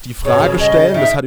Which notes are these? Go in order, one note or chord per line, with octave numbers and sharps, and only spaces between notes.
C#3 C#5
B2
C#3
D#5
D#3 E5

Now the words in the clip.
die Frage stellen, das hat